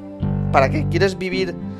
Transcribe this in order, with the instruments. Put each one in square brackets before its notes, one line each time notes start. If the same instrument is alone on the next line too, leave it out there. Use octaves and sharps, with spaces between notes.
[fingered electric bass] G2 D3 G3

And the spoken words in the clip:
¿Para qué? ¿Quieres vivir,